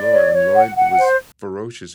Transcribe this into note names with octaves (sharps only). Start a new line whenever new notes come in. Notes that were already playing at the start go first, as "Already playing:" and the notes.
Already playing: D5
C#5
C#5
F#5
F#5
C5